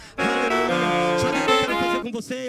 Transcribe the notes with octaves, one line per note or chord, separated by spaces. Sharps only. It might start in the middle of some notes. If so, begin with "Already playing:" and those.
G#3 A#3 C4 C#4 F#4
A#2 A#3 E4 F#4 A4
D3 F3
D#3 F3 C#4 D#4
C4 C#4 A4
G#3 F4